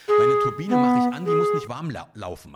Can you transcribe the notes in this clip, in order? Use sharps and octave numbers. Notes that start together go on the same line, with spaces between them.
G#4
B3
G#4